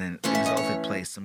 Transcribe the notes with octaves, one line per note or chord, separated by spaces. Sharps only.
E3 A3 C#4 C5
E5
D#5
C#5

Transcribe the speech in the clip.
then exalted place, some